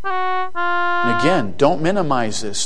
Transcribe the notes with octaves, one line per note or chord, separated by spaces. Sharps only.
G4
F#4
F4